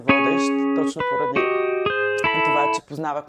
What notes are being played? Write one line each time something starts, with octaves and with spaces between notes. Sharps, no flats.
C#4 G#4 C#5 G#5 C#6
B4
F#4 G4 D#5
G#4 C5
E4 A4 B5